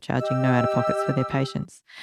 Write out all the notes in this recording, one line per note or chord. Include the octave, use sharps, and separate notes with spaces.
G4 D#5 E6